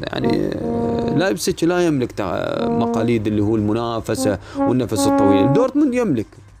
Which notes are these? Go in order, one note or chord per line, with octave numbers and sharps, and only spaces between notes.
A#3
A#3
A#3
C4
C#4
C#4